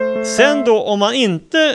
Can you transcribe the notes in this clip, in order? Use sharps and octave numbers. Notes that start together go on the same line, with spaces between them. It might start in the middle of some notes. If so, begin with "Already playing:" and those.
Already playing: A3 C5
A3
A3 E5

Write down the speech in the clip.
sen då om man inte